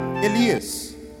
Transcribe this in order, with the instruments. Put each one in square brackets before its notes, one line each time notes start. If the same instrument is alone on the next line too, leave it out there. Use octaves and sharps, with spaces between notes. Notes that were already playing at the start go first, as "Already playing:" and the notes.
Already playing: [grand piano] C3 F3 C4
[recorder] A5
G5